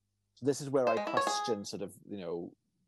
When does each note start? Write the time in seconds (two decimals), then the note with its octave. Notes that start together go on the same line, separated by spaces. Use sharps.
0.87 C5
0.97 G#3
1.07 E4
1.17 C#5
1.27 G#4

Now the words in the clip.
So this is where I question sort of, you know,